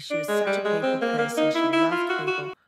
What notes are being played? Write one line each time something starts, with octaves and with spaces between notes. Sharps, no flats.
D4
G#3
G3
G#3
C4
A#3
A#3
D#4
E4
E4
F4
F#4
F#4